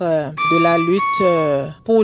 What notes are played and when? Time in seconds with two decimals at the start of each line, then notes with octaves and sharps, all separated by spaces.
0.38 D6
0.98 C#6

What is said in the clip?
euh, de la lutte pour